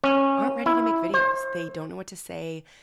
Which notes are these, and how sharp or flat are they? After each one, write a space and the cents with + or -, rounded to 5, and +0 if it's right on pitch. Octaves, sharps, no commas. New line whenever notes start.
C#4 -20
E4 -5
C5 +30